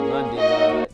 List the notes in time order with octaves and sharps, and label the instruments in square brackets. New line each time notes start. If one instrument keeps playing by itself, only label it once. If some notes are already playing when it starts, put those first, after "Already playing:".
Already playing: [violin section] A#3 C#4 G#4
A#3 D#4 F#4 D#5